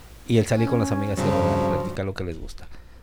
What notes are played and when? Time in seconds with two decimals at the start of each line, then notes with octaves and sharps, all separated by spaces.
0.55 C#4
1.17 G2 C#3 F3 F#3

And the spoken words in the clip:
y el salir con las amigas y rodar y practicar lo que les gusta.